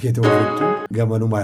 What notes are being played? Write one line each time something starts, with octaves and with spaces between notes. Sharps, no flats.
B2 G#3 D#4 F#4 G#4 C#5
G#4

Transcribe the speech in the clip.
kee ta'uu fettu gamanumaa